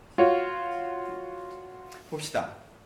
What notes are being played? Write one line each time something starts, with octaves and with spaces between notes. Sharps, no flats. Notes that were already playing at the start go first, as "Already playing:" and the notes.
F4 F#4 C#5